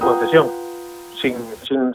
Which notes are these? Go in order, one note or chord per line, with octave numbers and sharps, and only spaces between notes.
F4 B4 F#5 G5 A#5 D#6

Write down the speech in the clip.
concesión, sin, sin,